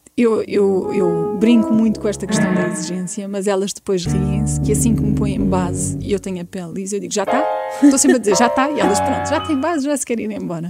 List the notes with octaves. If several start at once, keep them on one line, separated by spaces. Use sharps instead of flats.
G2
F#1 G#4
C4 D#4 E4
C#2
D#3 F#3 A3
D2 D3 A#3
F1
G1 F#2
A4 C5 D#5 F5 F#5 G#5
C5 D5 E5 A#5
F#2 F#4 D5 G#5
D#6 F#7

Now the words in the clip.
eu, eu, eu brinco muito com esta questão da exigência, mas elas depois riem-se que assim que me põem base e eu tenho a pele lisa, eu digo, já está? Estou sempre a dizer, já está? E elas, pronto, já tem base, já se querem ir embora.